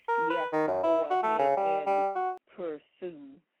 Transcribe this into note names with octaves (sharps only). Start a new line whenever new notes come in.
A#4
B4
D#3
F#2
E4
F#4
A3
C#3
G3
G3
F#4